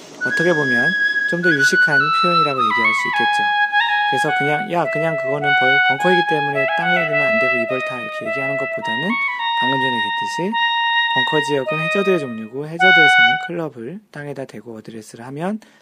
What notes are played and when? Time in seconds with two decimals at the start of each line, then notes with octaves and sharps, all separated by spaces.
0.21 F#6
0.30 G#6
1.43 F#6
1.51 G#6
1.58 F#6
1.71 F#6
1.89 F#6
2.00 E6
2.57 D#6
2.71 B5
2.85 C#6
2.99 B5
3.14 G#5
3.71 G#5
3.80 A#5
3.89 G#5
4.27 F#5
4.83 E5
5.41 F#5
5.98 G#5
6.27 G#5
6.54 E5
6.69 G#5
6.82 F#5
6.97 E5
7.11 E5
7.68 D#5
8.25 E5
8.82 A#5
9.10 C#6
9.28 B5
9.39 A#5
10.52 A#5
11.66 D#5
12.79 F#5